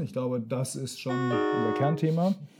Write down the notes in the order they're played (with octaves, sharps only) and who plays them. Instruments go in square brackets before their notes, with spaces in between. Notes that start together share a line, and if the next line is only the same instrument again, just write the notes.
[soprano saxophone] F#4
[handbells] D#4 G#4 D5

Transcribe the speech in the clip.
Ich glaube, das ist schon unser Kernthema.